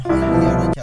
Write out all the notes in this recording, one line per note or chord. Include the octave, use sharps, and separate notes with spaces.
F4
C2 E4
E4
B2
F3 F4
C2